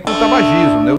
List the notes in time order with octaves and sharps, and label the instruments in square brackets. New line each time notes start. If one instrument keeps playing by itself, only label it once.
[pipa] A3 [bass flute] D4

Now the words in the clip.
com tabagismo, né? Eu